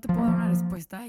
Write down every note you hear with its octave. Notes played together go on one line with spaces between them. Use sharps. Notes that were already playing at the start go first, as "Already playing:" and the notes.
F3
A#3
F3